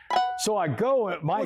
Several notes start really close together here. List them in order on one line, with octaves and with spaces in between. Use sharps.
B5 G#5 F#5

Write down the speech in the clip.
So I go, Mike.